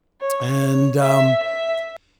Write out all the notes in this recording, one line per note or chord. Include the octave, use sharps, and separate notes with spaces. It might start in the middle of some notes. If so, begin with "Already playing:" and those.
C#5
C#5
E5
E5